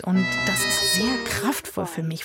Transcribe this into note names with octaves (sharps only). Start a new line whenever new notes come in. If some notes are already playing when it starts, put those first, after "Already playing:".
B2 E5
C2
G3 D#5
G3
A#3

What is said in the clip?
Und das ist sehr kraftvoll für mich.